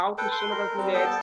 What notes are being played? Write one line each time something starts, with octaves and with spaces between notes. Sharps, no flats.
A4 B4 G5
C6
A#4
G3 C4
B3 A4 G5
A5